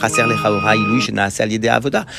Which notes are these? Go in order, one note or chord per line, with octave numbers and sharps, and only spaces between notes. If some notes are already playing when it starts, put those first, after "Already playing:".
Already playing: D#3 G#3 D#4
D#6 D#7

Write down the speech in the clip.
avoda.